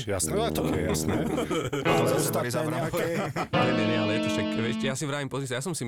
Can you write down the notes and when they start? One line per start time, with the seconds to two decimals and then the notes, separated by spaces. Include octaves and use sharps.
0.23 D#2
1.85 D3 E3 G#4 C#5
3.54 F3 F#3 A3 B3 D#4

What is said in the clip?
jasné, a to je jasné. Ale ostatné nejaké... Nie, nie, nie, ale je to však, vieš, ja si vravím, pozri ja som si